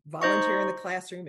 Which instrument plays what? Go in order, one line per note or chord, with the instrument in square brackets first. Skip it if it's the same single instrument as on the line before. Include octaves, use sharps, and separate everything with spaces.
[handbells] D#4 C5 D#5 C#6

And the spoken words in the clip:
volunteer in the classroom